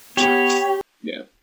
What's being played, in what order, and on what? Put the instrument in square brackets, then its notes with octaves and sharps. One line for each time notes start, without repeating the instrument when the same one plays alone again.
[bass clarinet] B3 [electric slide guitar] G4 [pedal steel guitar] C#5